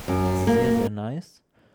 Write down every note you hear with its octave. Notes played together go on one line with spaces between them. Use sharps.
F#2
A#3